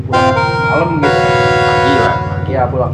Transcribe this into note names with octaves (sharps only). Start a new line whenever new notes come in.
C4 F4 F5 G5
A#4
F#4 B4 C#5 F5